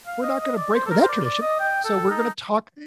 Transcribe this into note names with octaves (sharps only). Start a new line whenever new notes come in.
F5
D#5
D#5
D5
C5
A4
A#4
C5
D5
D5
D#5
G5
A4
D#4